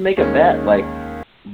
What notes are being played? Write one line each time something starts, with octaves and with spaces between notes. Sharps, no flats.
D#2 D#3 G#3 C#4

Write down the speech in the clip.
make a bet like